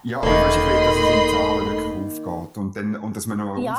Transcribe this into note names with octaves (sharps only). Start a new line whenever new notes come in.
E1 D#3 A3 A#3 D#5 B5 C6